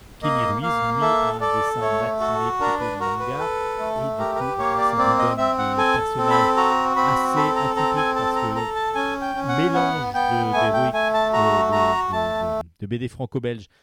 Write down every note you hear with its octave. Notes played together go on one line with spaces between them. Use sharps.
A#3 D#5
A#3 F5
A4 E5
A4 D5
A3 C#5
F#4 A4
D4 A#4
B4
F#4 A#4
B4
A4
A3
G4 A#4
A#4
B4
A#3 C#5
D5
C4 D5
D#5
C4 E5
F#5
A4 G#5
C4
B5
F#4 A#5
C4 B5
A4 B5
A#5
C4 A#5
G#5
A4 A5
A#5
A4 A#5
A5
C#4 G#5
G5
C#4
F#5
B3 F#5
B3 G5
A3 G#5
G5
A3 G#5
A5
F#4 A#5
F#4 A#5
A3 A5